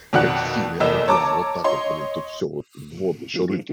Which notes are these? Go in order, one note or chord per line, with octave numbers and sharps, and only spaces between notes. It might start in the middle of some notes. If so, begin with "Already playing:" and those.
F2 B2 D#3 D5 F#5 F#6
F1 E2 A#3 D#5 E6
C#5 A5 A#5 D6
C#5 D#5 C6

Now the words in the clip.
как в фильме «Аэроплан», вот так вот, блин, тут все вот в воду, еще рыбки